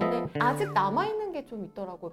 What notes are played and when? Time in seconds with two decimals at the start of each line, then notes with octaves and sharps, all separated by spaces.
0.01 F3 B3 A4 D#5 E5
0.35 D3